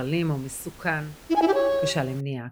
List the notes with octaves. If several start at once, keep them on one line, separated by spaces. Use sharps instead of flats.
E4
G#5
E4
G4
C#5